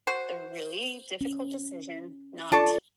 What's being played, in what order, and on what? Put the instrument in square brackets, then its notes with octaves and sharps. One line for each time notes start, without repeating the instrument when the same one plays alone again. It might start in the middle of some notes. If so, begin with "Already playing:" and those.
[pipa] F#4 C5
[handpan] C#4
[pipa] D4 A5 C#6 [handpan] F4 A4 D5